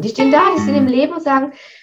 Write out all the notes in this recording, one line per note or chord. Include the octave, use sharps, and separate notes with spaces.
A4
F#4
G#2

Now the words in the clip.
Die stehen da, die sind im Leben und sagen,